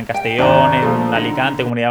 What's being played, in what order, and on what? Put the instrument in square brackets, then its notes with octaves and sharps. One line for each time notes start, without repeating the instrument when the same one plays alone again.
[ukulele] G5
[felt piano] G#1 D#2 [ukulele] D4 A#5
[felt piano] F3 A3
[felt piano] D3 [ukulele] D#4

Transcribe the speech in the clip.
en Castellón, en Alicante, Comunidad